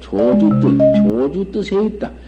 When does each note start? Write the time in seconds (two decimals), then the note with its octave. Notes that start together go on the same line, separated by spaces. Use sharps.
0.19 D5
0.32 G#3
0.51 C3
0.67 C#4
0.80 D#5
0.94 G#3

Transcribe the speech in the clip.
조주 뜻, 조주 뜻에 있다.